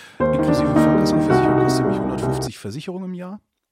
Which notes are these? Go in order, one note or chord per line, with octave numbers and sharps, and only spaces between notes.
D#2 C5
D#3
D4
D#2
D#2 D#4
G3
D#3
C2 F#4
C2 D#4
F#4
C3
G3
C2
C2